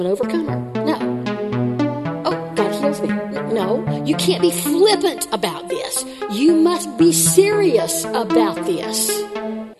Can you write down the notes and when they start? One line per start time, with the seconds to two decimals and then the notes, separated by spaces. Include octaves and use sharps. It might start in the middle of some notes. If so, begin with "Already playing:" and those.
0.23 A3
0.48 B2
0.75 A3
1.00 B2
1.26 G#3
1.52 B2
1.79 D4
2.05 E3
2.31 E3
2.58 G#3
2.83 G#3
3.09 G#3
3.36 D3
3.62 A3
3.87 D3
4.13 F3
4.40 F3
4.66 D4
4.92 F4
5.18 F4
5.43 F4
5.70 C5
5.96 C4
6.21 G#4
6.49 G#3
6.74 F4
7.00 E3
7.26 E3
7.52 E3
7.79 E4
8.04 A3
8.30 E4
8.57 F3
8.83 A3
9.09 G#4
9.35 A3